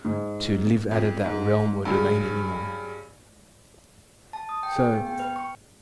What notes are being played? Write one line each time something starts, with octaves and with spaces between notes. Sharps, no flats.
G#2
F2
G#2
G2 C#3 F#3
A5
D#6
G5
G#4
B3
G5
B4
C#6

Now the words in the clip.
to live out of that realm or domain anymore. So,